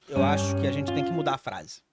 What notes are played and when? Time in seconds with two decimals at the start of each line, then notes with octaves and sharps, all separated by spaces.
0.16 G2 G3 C#4
0.88 F4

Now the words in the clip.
Eu acho que a gente tem que mudar a frase.